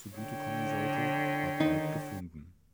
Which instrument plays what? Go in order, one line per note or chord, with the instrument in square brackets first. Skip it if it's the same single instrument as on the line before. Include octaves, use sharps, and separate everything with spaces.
[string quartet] D3 [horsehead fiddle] C#5 G5
[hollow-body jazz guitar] D#3 D#4